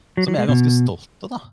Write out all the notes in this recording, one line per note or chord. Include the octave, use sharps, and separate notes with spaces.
F#3
F#3
G#3
B2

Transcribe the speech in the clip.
som jeg er ganske stolt av. da.